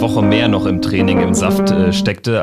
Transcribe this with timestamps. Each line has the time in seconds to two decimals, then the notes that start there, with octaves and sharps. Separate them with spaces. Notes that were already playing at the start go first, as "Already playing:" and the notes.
Already playing: C4 D#4
0.22 C4 D#4
0.99 A#3 D4
1.08 A3 C4
1.17 G3 A#3
1.25 F#3 A3
1.37 G3
1.48 G3
1.59 G3